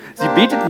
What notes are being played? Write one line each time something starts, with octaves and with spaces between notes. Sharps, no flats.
A#3 D4 G4 C5
C5
A#3 D4 G4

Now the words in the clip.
Sie beteten